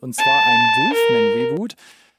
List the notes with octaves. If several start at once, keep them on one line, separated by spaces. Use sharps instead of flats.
A5
A#4